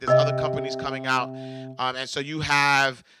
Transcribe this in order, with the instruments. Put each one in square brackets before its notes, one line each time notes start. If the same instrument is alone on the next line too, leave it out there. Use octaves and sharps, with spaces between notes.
[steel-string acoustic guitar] C3 [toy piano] D#5 E6